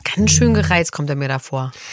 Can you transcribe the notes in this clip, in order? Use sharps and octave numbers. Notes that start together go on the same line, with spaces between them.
F2 D#3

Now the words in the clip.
Ganz schön gereizt kommt er mir davor.